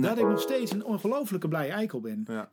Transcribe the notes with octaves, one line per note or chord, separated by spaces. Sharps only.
E4 G#4 A#4 B4 C#5